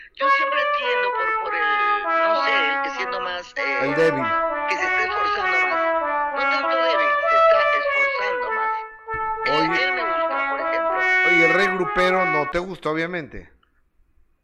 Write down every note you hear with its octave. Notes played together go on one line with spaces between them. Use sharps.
C#5
D5
B4
A4
G#4
E4
C#4
B3
C#4
D4
E4
D4
F#4
G#4
F#4
E4
D4
C#4
E4
D5
E5
D5
C#5
B4
A4
A4
A4
F#4
E4
C#4
E4
F#4
G#4
F#4